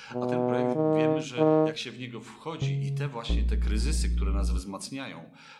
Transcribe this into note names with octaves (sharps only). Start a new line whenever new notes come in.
B2
D#3
D#3
C#3
A#1